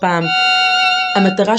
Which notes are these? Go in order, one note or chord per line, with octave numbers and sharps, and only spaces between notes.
F#5 F6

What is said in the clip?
פעם. המטרה